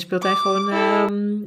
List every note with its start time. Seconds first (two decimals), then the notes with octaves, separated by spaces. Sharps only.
0.22 D6
0.72 E4 A4